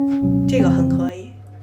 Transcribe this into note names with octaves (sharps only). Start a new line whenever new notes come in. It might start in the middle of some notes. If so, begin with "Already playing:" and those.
Already playing: C#4
C#2 B2 F#3
F2 C#3 F3 C4